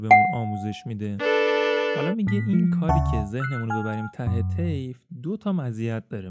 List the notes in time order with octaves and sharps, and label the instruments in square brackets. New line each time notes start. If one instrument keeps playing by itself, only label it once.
[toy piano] F#5
[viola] D4 A4 [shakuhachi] B4
[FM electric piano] A2 B6
F3
D2 C#3 E5 F#5 A5 C#6
E6 F#6 C7
G#5 F6
F#2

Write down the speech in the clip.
بهمون آموزش میده. حالا میگه این کاری که ذهنمون رو ببریم ته طیف دو تا مزیت داره.